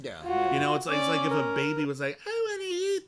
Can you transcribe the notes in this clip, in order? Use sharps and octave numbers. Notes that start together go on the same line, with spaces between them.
F4 F#4
C#4 D5 D6
A#4